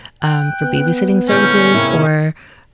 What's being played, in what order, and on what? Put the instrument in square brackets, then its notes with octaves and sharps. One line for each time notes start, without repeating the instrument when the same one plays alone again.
[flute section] G5 F#6
[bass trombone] B3
[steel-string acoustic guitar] A#2 D3 G#3 [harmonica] C#4 [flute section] E4 F6 G6
[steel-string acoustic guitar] C3 A#3 E4 [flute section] G#4 C#5